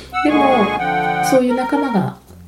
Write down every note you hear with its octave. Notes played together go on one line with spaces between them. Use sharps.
F#5 E6
A#2 D3 G#3 G#4 G#5 C#6
D3 F3 F#5 G5
A#4